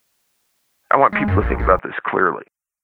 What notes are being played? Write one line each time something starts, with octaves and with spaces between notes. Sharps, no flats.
G#3
F#2
A#1
A#1